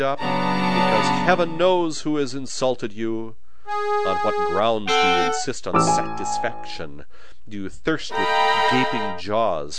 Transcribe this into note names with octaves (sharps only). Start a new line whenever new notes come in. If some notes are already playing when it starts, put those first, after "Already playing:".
C#3 F#3 B3 D4 A5 A#5
G#4
C4 A4 F#5
A1 D6 E6
G#5
A4 D#5 F5 G5 A#5 B5